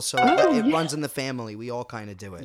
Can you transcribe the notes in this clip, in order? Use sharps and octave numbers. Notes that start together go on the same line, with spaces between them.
F#5
F5
C5 D#5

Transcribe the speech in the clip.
So it, Oh, it yeah. runs in the family. We all kind of do it.